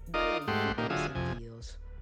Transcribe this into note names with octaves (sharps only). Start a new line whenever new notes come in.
D#4 F4 A#4 D5 D#5
G#2 A3 G4 F#5 C6
A#2 A#3 D#4 G4
D3 F#3 F4 G#4 E5 D#6
F2 C3 G#5